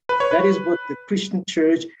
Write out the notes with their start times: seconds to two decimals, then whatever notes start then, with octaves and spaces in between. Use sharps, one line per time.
0.09 B4
0.20 C#5
0.31 B4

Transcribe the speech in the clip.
That is what the Christian church